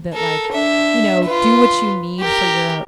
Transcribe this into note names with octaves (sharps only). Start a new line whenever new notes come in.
A4 A#4
D4 E5
F4 B4
G4 A#4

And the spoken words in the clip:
that like, you know, do what you need for your